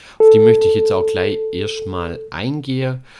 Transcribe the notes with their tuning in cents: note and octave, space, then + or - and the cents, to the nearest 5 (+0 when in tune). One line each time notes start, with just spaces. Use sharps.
A4 +0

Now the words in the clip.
auf die möchte ich jetzt auch gleich erstmal eingehen,